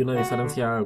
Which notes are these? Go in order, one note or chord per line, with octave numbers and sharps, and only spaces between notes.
C#3 F#4
D3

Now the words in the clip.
una diferencia